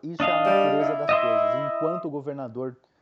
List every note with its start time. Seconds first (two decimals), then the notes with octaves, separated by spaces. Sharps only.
0.20 D4 D#5 F5
0.46 G3
0.79 E4
1.09 D#5 E5 C6